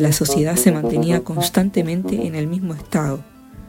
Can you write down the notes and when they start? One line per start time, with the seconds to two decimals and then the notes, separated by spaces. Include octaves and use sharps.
0.01 D#3
0.28 C#3
0.56 B2
0.69 A#2
0.83 A#2
0.96 A#2
1.09 B2
1.36 F3
1.76 A#2
2.04 F#2
2.17 A#2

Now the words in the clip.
la sociedad se mantenía constantemente en el mismo estado.